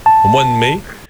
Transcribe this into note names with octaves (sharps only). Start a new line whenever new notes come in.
A5